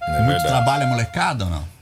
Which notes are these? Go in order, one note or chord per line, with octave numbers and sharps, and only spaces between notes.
F5